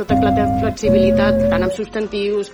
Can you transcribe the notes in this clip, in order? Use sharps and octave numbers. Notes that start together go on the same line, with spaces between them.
D1 G2 C4 F5
F1 B2 A3 C#5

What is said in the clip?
tota la flexibilitat tant amb substantius